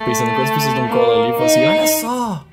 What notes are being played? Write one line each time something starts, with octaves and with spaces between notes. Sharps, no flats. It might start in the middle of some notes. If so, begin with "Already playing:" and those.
Already playing: A3
A#3
D#4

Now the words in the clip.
pensando, quantas pessoas não colam ali e falam assim: olha só,